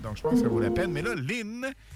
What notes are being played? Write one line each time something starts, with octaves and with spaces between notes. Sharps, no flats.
A#4
B3
A3
G#4
F4